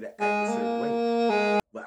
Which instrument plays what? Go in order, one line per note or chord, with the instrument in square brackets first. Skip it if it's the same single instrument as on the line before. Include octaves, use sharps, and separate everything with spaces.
[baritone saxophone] G#3
A#3
G#3